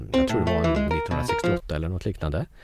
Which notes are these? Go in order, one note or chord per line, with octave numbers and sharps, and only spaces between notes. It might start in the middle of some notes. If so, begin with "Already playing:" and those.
C4
A2
A3
E3
G#3
A#4
B2
A#4
F3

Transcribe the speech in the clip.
jag tror det var 1968 eller något liknande,